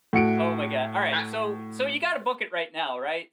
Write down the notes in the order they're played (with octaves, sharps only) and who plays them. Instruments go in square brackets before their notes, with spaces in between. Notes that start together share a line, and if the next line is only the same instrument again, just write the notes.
[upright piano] A2 F#4 C#7 D7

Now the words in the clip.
Oh my god! All right, I- so so you got to book it right now, right?